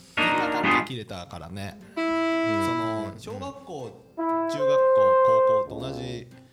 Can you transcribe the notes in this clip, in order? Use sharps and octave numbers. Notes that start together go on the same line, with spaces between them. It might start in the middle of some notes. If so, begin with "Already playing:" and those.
A#3 D4 D#4 A#4
G3 B3 D4 D#4 F4 G#4
E4
E4
C5
C#2